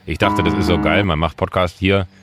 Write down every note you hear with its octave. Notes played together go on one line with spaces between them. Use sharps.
G#2 B5
G#2
G#2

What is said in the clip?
Ich dachte, das ist so geil, man macht Podcast hier,